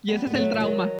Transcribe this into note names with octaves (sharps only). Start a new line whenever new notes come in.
G3 B3
B3
F#3 A3
E3
D#3 F#3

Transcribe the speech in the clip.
Y ese es el trauma.